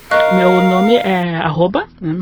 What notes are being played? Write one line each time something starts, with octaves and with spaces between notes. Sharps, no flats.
A#4 D#5 F5 C#6 F#6